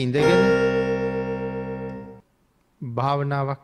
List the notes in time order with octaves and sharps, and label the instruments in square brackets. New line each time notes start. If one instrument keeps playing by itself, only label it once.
[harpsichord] C2 A#4